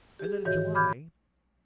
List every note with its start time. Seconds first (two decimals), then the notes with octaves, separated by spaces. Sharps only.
0.19 G4 G#4
0.45 G#2 D#3 E3 F#4 C#5 G6
0.75 B5 D6 F6 G6 G#6